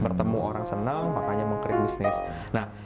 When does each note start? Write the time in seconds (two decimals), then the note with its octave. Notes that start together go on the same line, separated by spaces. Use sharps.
0.25 F#1 C#6
0.56 F3
0.93 G#3
1.23 F5
1.71 F4 F#4
2.04 F#1 D#5 F5 G5 D6